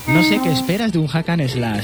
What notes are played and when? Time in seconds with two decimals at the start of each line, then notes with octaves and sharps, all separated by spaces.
0.06 D#4
0.35 C4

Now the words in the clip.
No sé qué esperas de un hack and slash.